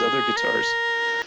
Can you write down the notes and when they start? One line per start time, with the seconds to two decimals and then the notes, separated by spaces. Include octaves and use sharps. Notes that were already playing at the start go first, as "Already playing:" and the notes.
Already playing: G#4
0.36 A#4